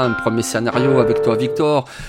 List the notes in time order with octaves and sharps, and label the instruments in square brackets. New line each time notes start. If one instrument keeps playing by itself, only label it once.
[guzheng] C4 F5
A2 D3 G3 A#3